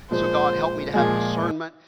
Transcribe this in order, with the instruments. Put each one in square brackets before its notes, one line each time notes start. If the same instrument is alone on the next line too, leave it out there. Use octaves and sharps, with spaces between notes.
[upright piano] A#2 F3 G#3 [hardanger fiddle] C5
[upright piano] A#2 F3 G#3 [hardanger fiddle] G#4